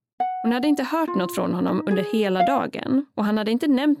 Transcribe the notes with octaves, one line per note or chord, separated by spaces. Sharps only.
F#5
F4
D#4
G#4
F5